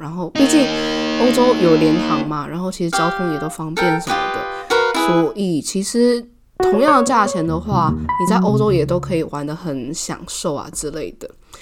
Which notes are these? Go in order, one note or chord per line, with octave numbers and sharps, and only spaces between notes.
A#3 D#4
G4 F5
A4 A#4 G5
F4 G4 B4 D#5
F#4 A#4 B4 F5
E4 G#4 B4
F#4
C#5
C#5
B3
C#5
D#2
C2
D#2
B5
F#3
C3
C#2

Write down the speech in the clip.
然后毕竟欧洲有联航嘛，然后其实交通也都方便什么的，所以其实同样的价钱的话，你在欧洲也都可以玩的很享受啊之类的。